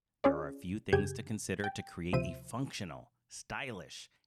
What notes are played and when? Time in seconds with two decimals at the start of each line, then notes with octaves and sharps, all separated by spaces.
0.24 C#4 F4 G#4 C#5 D5
0.93 F#2 C#3 G4 G#4 G6 G#6
1.64 G5
2.13 D2 C3 F3 C5 E5 D#7